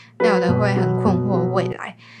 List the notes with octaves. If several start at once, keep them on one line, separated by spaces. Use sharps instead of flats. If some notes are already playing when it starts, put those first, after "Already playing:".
F#3 B4
B2
F#3
B2
F#3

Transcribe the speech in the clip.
那有的会很困惑未来。